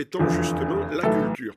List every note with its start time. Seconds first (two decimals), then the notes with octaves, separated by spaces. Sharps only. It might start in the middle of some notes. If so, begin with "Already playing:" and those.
0.19 F1 E2 D3 F3
1.03 B1 A2 E3 A4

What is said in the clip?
étant justement la culture,